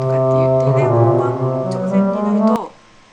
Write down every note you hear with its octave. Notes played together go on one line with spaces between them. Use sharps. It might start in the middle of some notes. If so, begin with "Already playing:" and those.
Already playing: C3
C#3
C3
B2
A#2
C3
B2
C3
F#3
G3
G#3
A3